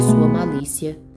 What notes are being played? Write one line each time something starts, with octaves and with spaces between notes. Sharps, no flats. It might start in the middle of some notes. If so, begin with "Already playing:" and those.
Already playing: B2 G#3 B3
A3